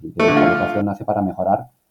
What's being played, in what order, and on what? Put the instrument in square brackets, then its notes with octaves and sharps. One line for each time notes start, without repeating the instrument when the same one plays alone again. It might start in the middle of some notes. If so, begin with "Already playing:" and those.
[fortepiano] A3
D3
F4